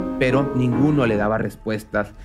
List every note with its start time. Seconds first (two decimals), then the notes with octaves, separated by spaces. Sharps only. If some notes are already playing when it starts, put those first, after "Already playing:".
Already playing: F#3 C4 D#4
0.30 C#3 A3 D#4
0.72 F#2 D#3 F#3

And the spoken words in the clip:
pero ninguno le daba respuestas.